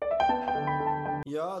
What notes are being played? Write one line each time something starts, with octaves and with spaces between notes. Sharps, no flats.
D5
E5
G5
B3 A5
G5
D3
B5
D3
A5
D3 G5